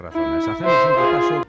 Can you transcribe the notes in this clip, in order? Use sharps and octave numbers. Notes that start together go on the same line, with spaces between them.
E4
C5 E5
F4 G#4